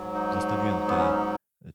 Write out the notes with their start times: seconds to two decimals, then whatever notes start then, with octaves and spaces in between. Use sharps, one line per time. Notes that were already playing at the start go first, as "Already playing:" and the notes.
Already playing: G#2 F#3
0.14 D#4
0.88 B3
0.99 C#4
1.12 D#4